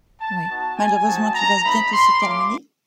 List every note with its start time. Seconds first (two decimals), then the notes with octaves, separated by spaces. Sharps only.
0.20 A5
0.49 B3 D#4 F#4 A5
0.77 G#5
1.06 C4 D#4 F#4 A5
1.35 A#5
1.63 A3 C4 D#4 B5
1.92 C6
2.21 A3 C#4 F4 D6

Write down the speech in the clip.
Oui. malheureusement qui va bientôt se terminer.